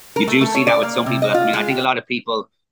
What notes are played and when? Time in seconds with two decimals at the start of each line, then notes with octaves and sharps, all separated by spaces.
0.16 A#4
0.28 A3
0.41 A3
0.55 C#5
0.67 D5
0.83 A#3
1.06 C3
1.22 D#5
1.34 F4
1.53 G#3
1.70 G4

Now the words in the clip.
you do see that with some people. that come in. I think a lot of people